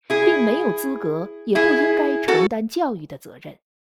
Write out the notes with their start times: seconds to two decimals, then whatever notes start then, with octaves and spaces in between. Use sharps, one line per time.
0.10 E4 G#4
1.55 E4 G#4
2.28 F#4 A4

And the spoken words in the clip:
并没有资格，也不应该承担教育的责任。